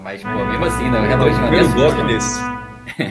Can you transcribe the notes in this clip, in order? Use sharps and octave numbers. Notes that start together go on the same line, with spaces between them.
B1 A2 B3